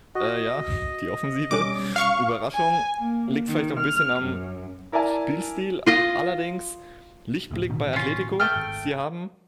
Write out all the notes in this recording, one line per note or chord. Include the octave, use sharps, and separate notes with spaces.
F#4 D#5
B2 G3 C#4 D6
F5 C#6
G#5
A#3
D#3
F6
F#2
E4 A#4 D5 E5 G#5 A5
F4 D#5 F5
C#2 A2
A1 B2 D#3
C#4 F4
A3 G5 F6
G#1